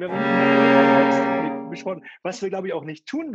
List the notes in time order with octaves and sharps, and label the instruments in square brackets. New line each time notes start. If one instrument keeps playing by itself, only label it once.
[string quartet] C#3 G3 A#3